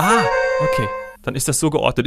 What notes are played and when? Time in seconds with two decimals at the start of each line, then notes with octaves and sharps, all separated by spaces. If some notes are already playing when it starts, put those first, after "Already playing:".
0.02 F#5
0.09 A#4
0.17 A#5
0.24 C#5
0.31 C5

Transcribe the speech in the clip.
Ah, okay dann ist das so geordnet.